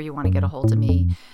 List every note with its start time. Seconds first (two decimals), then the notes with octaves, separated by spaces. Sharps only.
0.24 F#2
0.64 A2
0.89 F2